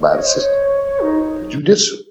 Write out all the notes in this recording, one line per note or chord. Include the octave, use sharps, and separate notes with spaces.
D#5
C#5
C5
C#5
C#5
D#4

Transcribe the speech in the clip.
by the system, the judicial